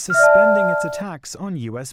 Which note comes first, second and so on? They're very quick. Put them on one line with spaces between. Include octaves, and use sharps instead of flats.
F6 E5 D5 A5